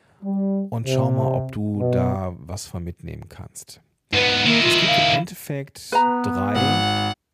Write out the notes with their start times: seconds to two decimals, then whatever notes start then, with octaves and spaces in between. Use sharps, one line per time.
0.23 G3
0.85 C3
1.78 B2
4.14 G#2 B3 B4
4.45 D#3 A#3 E4
4.63 F4
4.87 F5
5.92 B3 B4 A#5
6.55 G#1 F#5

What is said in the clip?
und schau mal, ob du da was von mitnehmen kannst. Es gibt im Endeffekt drei,